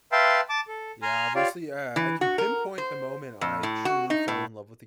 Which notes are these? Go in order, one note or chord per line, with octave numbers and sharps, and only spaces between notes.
B4 E5 F5 G5 A5 C6
A5 D6
A4
G#5 A#5 C6 F6
F4 G4 C#5 D5 F5
E3
F#4
A#4
C5
F2
A2
F#4
D#4
A2